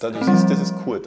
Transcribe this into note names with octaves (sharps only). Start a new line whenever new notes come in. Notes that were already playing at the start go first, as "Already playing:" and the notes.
A3
C4
G3
F3